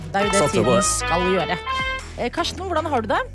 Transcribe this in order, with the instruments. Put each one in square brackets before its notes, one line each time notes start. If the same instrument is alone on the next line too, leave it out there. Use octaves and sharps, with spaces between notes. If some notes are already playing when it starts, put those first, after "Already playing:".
[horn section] A4
D#5
B3
A4
C5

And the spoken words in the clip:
Det er jo det Satser tiden det. skal gjøre. Eh, Karsten, hvordan har du det?